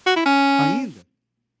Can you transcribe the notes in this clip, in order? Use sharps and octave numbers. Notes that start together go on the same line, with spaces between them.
F#4
E4
C#4